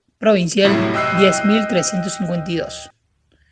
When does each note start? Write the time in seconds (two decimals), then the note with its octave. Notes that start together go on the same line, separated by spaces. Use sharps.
0.65 A2 C3 F#3 G3 E4
0.94 D#5 G5 E6 F#6 C7